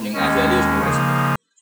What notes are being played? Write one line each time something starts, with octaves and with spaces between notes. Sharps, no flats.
D#2 D#3 G#3 C#4
C#3 F3 A#3 D#4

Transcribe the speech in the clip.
ning azali wis nulis.